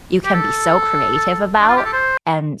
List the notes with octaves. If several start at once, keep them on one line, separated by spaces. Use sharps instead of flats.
G4
A4
D4
F4
G4
A4
C5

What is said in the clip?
you can be so creative about and